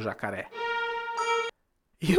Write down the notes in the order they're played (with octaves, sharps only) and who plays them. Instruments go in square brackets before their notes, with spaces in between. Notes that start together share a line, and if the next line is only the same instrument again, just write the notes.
[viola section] A#4
[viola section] A#4 [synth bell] A#5 E6